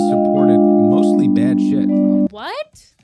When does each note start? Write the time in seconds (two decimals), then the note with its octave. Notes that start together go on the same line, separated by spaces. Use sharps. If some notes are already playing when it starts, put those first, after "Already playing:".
Already playing: G#3 D4 F4 F5 G5
0.09 D#5
0.35 G#3 D4 F4
1.12 G3 B3 D4
1.89 G3 B3 D4 D5